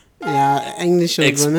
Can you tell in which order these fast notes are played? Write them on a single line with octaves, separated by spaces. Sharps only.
F4 G#4 C#5